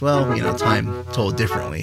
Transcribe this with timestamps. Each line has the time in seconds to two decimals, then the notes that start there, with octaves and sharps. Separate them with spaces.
0.14 B2 D4 F#4
0.29 E4 G#4
0.37 B2
0.44 F#4 A4
0.60 B2 E4 G#4
0.82 B2
1.04 B2
1.28 B2
1.49 B2 F#4 A4